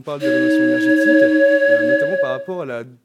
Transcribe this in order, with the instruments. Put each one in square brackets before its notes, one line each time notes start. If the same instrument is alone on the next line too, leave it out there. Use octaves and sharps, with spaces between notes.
[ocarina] D#4 [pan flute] C#5